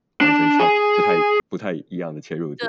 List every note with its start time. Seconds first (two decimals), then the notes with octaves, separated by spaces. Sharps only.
0.21 D4
0.59 G#4